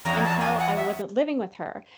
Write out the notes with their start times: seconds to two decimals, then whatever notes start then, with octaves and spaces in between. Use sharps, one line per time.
0.05 E2 A#5
0.24 A5
0.41 G#5
0.58 F#5
0.77 E5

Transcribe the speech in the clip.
until I wasn't living with her.